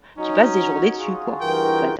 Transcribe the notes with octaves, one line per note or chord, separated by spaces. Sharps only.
F#3 C#4 D#4
F4 F#4 G#4
G2 E3 A#4 G5